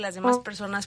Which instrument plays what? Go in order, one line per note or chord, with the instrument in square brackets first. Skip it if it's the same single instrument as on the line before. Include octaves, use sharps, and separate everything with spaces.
[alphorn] B3